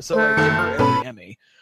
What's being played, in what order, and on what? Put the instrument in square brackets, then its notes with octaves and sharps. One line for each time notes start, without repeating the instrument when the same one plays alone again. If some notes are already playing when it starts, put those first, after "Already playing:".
[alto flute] A3 [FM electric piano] C5
[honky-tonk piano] F#1 A4 C#7 [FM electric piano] D#3
[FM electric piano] F6
[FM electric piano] G#2 B2 [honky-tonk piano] C#4 A4 B4 [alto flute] B5